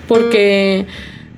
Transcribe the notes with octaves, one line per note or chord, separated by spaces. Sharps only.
A#3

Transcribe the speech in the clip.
Porque